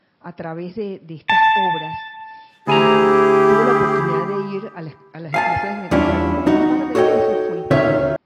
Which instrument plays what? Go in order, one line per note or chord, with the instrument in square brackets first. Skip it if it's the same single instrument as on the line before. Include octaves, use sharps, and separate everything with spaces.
[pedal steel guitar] A5
[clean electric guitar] D2 G#5 A#5 [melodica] E4 G#4 [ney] G4
[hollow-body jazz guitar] F5 G#5 A5
E2 G3 C#4 D4 E4 F4
D#4 F#4
F#4 A4 C#5 D#5 G5
D2 D#3 C#4 F4 C#5 E5